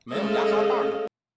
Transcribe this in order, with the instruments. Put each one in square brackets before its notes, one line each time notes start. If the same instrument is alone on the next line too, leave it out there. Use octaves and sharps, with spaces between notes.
[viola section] G#3 A3 C#4 A4 D#5 F5